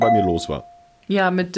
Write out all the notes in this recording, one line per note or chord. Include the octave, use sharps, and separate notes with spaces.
F5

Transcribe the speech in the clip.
bei mir los war. Ja, mit